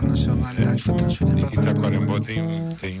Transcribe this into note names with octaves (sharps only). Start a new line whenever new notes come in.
D#1 D2 C#4
A2 C3 G3
E1 A1 D2 F3
F2 B2 D3 G3
A2 D3 G#3
E3